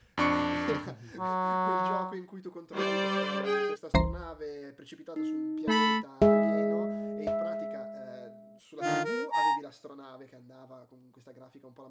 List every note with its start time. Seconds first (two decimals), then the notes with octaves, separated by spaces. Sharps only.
0.18 F2 D4 C#6 C#7
1.20 F#3
2.75 G3 C5 D5
3.44 G#4 G5
3.94 G1 C#2 E3 C5 A#5 C6
5.16 D#4
5.68 A3 A4 B5
6.22 G#3 G#4 E5
7.27 E5
8.81 D3 D#3 F4
9.05 A#4
9.33 G#5 A#5